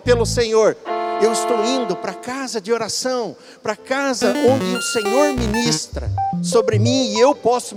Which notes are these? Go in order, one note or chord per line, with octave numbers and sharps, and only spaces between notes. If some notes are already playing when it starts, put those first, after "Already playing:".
A1
A3 F4
B3
D4
A2
F#3
F6
F6
G4
G4
B1
A5
D#3
C#2
G2
G5
F3
C5
A2
D5
C5
B5